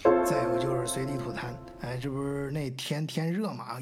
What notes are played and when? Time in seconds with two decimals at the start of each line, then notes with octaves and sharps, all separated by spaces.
0.05 C4 E4 F4 A4 C5 C#5